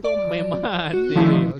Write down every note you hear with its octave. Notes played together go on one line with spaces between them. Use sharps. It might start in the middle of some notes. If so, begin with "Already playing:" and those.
D5
F#4
D3 D#3 F3 A3 C#4 E4